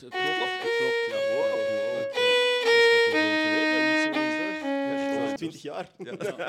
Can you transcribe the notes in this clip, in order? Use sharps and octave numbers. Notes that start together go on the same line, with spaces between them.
F#4
A#4
C#5
B4
A#4
D#4
D#4
C#4